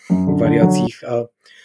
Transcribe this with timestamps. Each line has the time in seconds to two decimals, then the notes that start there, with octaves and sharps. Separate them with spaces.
0.10 F#2
0.27 D3
0.45 D3
0.62 F#3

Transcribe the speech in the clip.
variacích a